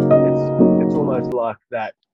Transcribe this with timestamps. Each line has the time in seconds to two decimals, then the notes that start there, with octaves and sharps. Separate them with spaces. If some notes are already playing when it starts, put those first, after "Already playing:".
Already playing: C#3 F#3 A#3 D#4
0.11 D#5
0.58 C#3 F#3 A#3 D#4